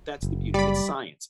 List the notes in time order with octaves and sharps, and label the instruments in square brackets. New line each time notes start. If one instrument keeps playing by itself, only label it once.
[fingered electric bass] F#1
[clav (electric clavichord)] G3 [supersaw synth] D5 B5